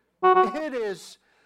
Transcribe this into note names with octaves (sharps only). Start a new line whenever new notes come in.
F#4
F#4